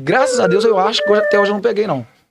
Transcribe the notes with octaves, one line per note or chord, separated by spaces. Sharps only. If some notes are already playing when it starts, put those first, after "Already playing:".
C5
B4
A#4
A4
G#4
A4
D5
D#5
D5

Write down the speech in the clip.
Graças a Deus, eu acho que hoje, até hoje eu não peguei, não.